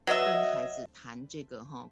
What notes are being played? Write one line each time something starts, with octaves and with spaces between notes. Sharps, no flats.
F#3 B3 D#5 E5